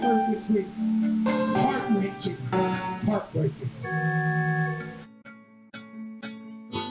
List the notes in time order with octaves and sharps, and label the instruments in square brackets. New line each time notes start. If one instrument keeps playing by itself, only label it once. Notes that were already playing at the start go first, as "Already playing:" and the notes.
[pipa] G5
[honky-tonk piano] C5
G4
F#3
[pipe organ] D#3 E3 F#4 F#5 G#6 A6